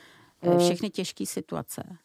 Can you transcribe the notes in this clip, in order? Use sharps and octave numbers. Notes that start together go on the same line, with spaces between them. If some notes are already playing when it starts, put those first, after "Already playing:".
F3